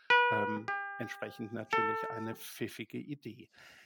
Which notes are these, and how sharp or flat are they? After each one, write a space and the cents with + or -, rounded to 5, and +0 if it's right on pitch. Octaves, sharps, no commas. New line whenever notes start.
B4 -30
G4 +30
A4 +20